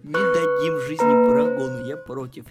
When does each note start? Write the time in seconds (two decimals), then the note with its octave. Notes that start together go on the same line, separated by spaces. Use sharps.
0.14 B4 C#6 F#6
0.99 A#3 B4 A#5
1.45 C5